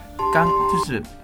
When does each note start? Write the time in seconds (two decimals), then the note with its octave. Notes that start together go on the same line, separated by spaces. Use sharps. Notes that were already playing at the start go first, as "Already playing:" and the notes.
0.19 G4 A5 C6
0.33 A5 C6
0.37 G4
0.47 A5 C6
0.56 G4 G5 A#5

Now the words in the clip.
刚就是